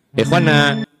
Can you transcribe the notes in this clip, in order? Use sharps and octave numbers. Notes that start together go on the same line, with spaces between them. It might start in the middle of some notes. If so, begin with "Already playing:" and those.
C#3 A3 A6